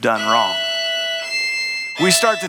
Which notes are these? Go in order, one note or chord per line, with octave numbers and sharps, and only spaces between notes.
E5 F#6
C7 E7
E5 A6